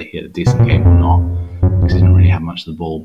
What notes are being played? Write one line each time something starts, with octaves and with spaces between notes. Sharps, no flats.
B2
A#2
F#2
F2
F#2
F2
F#2
F#2